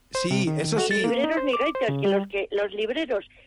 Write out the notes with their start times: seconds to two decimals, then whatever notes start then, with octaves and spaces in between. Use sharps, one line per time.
0.15 C5
0.31 C3
0.47 D#3
0.78 F#4
0.91 A6
1.04 A#3
1.24 D#4
1.37 C5
1.53 D6
1.75 C5
1.89 C#3
2.05 G3